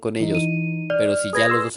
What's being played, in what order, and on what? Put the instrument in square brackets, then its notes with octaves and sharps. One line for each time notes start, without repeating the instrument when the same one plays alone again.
[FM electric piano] E3 D#4
[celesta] D#7
[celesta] D5 [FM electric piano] F6
[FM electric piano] G#4 B4 [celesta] D#6 G#6 A#6
[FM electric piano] C6 E6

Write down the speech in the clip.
con ellos, pero si ya los dos